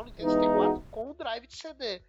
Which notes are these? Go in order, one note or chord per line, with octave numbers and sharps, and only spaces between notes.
E3 G#3 B3 D#4
F#4 G#4